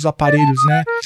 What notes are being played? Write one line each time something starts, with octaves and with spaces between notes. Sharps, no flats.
D5
A5
D#6
F#5
A#4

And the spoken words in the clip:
os aparelhos né,